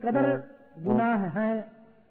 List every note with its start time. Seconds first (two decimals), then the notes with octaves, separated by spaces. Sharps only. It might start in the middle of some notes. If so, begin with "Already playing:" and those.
0.13 C3
0.86 B2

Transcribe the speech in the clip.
قدر گناہ ہیں